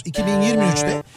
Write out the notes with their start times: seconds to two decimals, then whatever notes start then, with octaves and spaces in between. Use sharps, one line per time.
0.15 D3 D5
0.55 D3